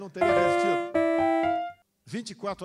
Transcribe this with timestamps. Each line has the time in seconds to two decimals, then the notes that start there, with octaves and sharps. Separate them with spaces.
0.21 F4 E5
0.29 D5
0.37 C5
0.44 D5
0.94 E4 D5
1.18 G5
1.43 F5